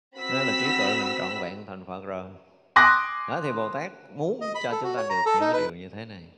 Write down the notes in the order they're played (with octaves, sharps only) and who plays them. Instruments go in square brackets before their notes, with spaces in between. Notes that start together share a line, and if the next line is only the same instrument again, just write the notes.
[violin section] C4 F#4 B5 E6 B6
[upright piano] G#5 C6 D6 D#6 F#6 A#6
[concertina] D#5
B5
A4
F#4
C#5
A#5
A4
D#4
B4